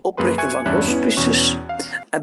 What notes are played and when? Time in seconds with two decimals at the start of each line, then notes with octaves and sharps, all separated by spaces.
0.17 F#2 A#3 G#4 B4 C6
0.38 E5 G#5 C#6 F#6 G#6 C#7
0.66 E2 G2 C#4 D5 E5 F#6
0.88 B3 C#4 E4
1.17 E2 B2 C#4 C#6
1.69 F5